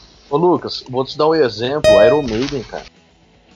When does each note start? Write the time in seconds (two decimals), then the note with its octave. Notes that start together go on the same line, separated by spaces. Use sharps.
1.84 D#5